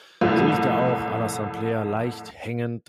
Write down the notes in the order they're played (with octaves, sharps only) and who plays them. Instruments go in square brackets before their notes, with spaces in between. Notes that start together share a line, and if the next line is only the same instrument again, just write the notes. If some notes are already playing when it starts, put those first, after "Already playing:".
[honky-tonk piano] C2 F2 A2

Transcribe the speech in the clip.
sehe ich da auch Alassane Player leicht hängend.